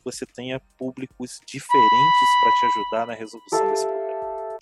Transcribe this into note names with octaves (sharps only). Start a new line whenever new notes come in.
B5
G4 A4 E5 F5